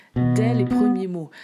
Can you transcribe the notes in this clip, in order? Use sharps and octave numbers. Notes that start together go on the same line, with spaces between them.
B2
B3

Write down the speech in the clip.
dès les premiers mots.